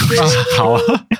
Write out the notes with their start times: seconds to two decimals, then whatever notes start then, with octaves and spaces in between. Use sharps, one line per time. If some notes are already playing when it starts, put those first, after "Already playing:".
0.10 A#4
0.28 B4
0.45 B4
0.63 A#4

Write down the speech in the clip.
啊，好啊，